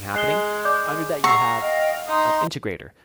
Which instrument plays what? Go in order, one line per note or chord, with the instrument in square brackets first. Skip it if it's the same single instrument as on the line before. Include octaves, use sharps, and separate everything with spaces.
[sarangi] G#3 [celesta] F#6 C7 G7
[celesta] D5 D6 G6
[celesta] F#5 E6 C7 [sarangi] A#5 [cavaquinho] C#6
[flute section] D#5 G5 [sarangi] F5
[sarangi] D#4 [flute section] A#5 C6 D#6